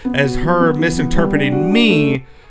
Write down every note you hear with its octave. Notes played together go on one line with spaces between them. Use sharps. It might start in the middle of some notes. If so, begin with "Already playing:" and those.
B3
F#4
F#3
B3
E3
B3
G3
D4
F#4
D4
A3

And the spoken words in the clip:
as her misinterpreting me,